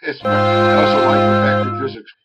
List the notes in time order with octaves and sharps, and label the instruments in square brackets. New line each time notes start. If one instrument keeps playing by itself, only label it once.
[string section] G#2 F4 [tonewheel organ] C5 G5 [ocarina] E6